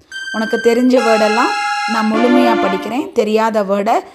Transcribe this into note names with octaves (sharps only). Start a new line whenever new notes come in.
G6
G#5 E6 F6 C7 E7
D4 F4 D5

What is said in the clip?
உனக்கு தெரிஞ்ச வேர்டெல்லாம் நான் முழுமையாக படிக்கிறேன் தெரியாத வேர்டை